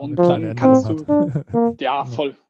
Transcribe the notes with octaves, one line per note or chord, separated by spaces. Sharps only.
F3
C4
D4
A#3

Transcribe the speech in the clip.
Und dann kannst du, ja, voll.